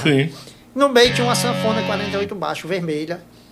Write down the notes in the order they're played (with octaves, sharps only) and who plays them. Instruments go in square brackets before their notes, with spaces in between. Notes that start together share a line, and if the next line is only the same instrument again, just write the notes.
[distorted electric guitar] F#2 [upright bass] C#3 [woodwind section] F#3